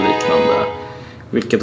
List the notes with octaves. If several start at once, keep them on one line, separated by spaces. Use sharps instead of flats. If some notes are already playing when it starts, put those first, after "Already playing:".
Already playing: B3 D#4 G#4
B4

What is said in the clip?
liknande. Vilket